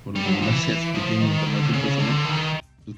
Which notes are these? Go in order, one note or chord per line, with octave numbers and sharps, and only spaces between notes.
G3
F#3
F3
E3
F3
D#3
D3
C3
C#3
D3
D#3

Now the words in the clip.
por lo regular se hace que tiene información personal, pues